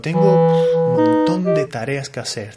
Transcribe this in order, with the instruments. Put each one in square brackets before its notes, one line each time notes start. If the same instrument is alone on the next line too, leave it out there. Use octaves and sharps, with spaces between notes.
[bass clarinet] E3 [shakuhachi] B4
[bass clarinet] E3
D#4
[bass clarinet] G4 [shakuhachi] D#5